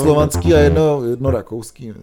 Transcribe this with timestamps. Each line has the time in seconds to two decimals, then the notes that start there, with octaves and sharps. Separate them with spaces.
0.04 F2
0.19 E2
0.34 F2
0.45 F2
0.55 E2
1.27 F2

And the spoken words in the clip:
slovanský a jedno, jedno rakouský.